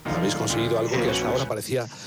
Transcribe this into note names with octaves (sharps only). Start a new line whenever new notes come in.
D2 D3 F3 D#4 F4
D2 D3 F3
C#2 B2 F#3 A#3 C4
B3 C#4
B3 C#4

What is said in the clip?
Habéis conseguido algo que hasta ahora parecía